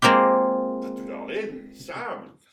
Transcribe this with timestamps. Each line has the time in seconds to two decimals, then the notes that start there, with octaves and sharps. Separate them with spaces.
0.02 G#3 A#3 C4 F4 G4